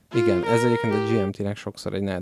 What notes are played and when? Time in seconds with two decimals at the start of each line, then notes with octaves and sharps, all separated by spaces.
0.12 F4
0.46 A#4
0.90 G4